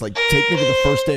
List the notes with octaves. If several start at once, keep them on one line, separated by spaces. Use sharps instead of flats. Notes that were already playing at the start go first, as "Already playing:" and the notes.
A#4
C5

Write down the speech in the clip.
Like take me to the first day